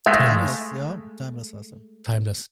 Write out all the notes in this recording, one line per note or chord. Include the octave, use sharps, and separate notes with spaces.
G#3 A3 E5 F5 G5